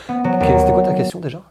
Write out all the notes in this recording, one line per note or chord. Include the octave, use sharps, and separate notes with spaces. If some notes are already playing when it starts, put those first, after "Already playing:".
B3
F#3
D#2